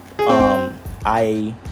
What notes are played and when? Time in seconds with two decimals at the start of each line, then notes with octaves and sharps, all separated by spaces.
0.19 G#4
0.29 C4
0.40 C4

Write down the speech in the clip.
Um, I